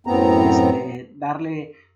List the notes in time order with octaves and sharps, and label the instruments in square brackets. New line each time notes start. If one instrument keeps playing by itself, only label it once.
[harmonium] F#2 A2 B3 C4 A#5